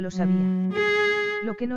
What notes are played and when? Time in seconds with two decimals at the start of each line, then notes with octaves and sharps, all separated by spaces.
0.13 F#3
0.73 G#4